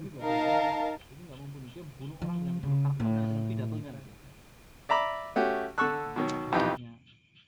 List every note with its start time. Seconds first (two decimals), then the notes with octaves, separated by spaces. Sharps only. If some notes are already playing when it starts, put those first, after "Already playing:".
0.21 D#4 A#4 F5 A5
2.22 F3
2.63 C#3
3.00 A2
4.89 D5 E5 A#5 B5 D6
5.36 A3 C#4 F#4 G4
5.78 D3 A4 A5 C#6 E6 F#6
6.16 B2 D#3 F#3
6.52 B1 F2 E3 D#4 G4